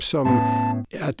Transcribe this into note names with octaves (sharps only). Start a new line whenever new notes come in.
A2 B3 C#4 A5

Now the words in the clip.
som att